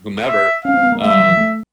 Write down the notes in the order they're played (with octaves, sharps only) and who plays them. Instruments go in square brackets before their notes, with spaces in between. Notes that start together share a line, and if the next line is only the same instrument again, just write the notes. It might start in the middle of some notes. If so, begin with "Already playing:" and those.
[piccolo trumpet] E5
[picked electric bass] C#4 [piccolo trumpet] F5
[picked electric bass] C4
B3
A#3
[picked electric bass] A3 [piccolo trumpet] E5
[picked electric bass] G3
F#3
F3
A3